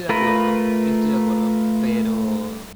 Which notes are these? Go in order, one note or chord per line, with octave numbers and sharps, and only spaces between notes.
A3 F4 A#4 B4